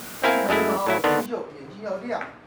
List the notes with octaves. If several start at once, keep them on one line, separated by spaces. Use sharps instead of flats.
C4 E4 A#4 F5 G#5
F#2 G#3 A3 E4
A2 F#3 E4
D3 D#3 B3 D4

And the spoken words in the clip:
但是眉毛清秀，眼睛要亮，